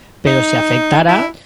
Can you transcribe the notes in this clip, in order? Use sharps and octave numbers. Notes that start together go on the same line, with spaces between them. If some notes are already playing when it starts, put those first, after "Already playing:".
D#4
E4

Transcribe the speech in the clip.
Pero si afectara...